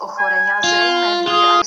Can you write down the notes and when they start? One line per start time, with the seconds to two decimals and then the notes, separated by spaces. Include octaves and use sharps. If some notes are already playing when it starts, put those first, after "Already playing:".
0.19 G#5
0.64 F4
1.28 F4 G#4